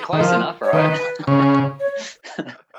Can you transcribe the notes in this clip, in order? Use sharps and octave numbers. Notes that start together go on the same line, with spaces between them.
D#3
F3 A#4
C#5
D#3 B4
C#3
C#5